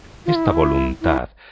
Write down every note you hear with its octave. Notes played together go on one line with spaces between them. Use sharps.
F4
E4
D#4
E4
E4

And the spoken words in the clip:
Esta voluntad